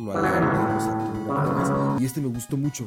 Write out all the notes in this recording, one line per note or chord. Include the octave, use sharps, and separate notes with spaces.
E2 E3
F#2 F#3
E2 E3
C#2 C#3
A2
C#3
D2 D3
B1 B2
C#2 C#3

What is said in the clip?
Lo alargan, lo saturan y demás. Y este me gustó mucho.